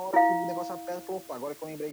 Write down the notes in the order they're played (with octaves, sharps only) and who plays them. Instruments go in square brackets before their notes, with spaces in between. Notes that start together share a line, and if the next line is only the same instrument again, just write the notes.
[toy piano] E4 F5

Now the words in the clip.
hora que o negócio aperta, falou, opa, agora que eu lembrei